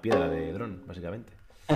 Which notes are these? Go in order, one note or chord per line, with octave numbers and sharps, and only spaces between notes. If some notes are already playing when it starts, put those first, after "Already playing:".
C#3 C4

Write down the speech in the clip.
piedra de dron, básicamente.